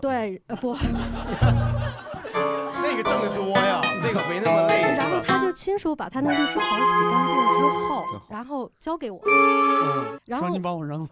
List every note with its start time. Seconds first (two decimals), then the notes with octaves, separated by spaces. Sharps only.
0.81 D1 A#3
1.41 F1 A#2 A#3
2.34 C#3 D4 G#4 A4 D5 C6
2.74 C#4 F4
3.05 G#2 C3 B4 D5 D6
3.55 B3
3.83 D#5
4.18 B4
4.45 E3
4.69 G#4
4.83 A4
5.00 A#4
5.29 C4
6.24 E3 F#5
6.57 F3 G#4 C6
9.26 C#4 G#4 A4 D6 D7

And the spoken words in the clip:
对，呃不，那个挣得多呀， 那个没那么累，然后她就亲手把她那个律师袍洗干净之后，然后交给我了。嗯，然后说你把我扔了，